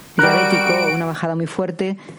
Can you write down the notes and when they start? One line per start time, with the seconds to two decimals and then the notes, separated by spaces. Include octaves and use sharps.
0.19 G3 F#4 A#4 F#6 D7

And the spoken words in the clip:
diabético o una bajada muy fuerte